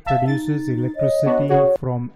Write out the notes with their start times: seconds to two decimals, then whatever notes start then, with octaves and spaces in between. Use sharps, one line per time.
0.06 E5 F5 A5
0.28 D#4 A6
0.96 C#5 D#5
1.26 B3 D4 F#4 C#5
1.49 C#3 F#4 G#4 C#5 F#5